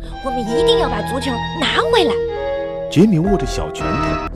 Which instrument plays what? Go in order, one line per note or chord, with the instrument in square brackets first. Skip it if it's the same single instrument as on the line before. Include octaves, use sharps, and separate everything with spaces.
[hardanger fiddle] G5
E4 A#4
G#5
A#5
A#4
G#4 C#5
[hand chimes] G4 F5
[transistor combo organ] D#2 E5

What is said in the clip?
我们一定要把足球拿回来。杰米握着小拳头，